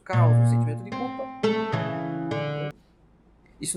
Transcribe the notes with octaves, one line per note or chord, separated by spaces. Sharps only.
A#2
C4
A3 A4
C#3 E3
D3